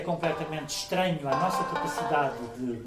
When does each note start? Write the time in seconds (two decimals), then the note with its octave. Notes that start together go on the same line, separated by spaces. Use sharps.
0.23 G3
1.32 C4
1.53 C4
1.75 D4
1.98 A#3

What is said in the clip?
completamente estranho à nossa capacidade de